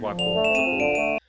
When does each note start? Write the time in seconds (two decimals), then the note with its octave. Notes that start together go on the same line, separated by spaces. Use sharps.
0.03 F3
0.18 D3 F7
0.34 A3
0.44 C4 E7
0.55 D#7
0.65 F3
0.80 D3 D7
0.95 A3 D#7